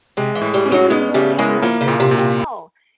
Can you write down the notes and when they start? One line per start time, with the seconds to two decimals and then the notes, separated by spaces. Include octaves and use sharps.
0.17 C3 G#3
0.35 E3
0.41 A2
0.54 G3
0.66 C#4
0.72 F#3
0.90 G#3 B3
1.14 C#3 G3 A3
1.39 G#3 A#3 E4
1.62 F3 A#3
1.81 C#3
1.88 A#2
2.00 C3
2.11 A#2
2.18 C3